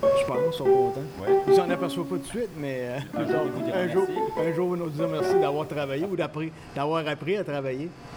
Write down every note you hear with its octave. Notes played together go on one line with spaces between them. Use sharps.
C#5
B4
G4
G4
G4
C#4
D4
E4
F#4
D4
E4
D4
F#4
A4
B4
C#5
F#4
G4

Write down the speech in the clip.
Je pense, sont contents. Oui. Ils s'en aperçoivent pas tout de suite, mais euh, Un plus jour, tard, ils un jour, un jour, ils nous diront merci d'avoir travaillé ou d'avoir appris à travailler.